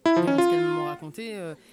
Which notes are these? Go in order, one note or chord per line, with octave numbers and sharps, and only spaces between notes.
E4
F3
C#4
F4